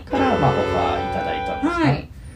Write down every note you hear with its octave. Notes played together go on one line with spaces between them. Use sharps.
F#2 G#4 A4 B4
C#4 B4 G5